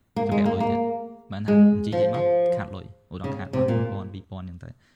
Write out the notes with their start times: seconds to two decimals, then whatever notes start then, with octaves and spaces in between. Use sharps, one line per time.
0.16 A#3
0.32 G#3
0.45 A#3
0.60 A#3
1.48 G#3
1.92 F3
2.14 F3
3.24 C#3
3.53 C3
3.68 A#2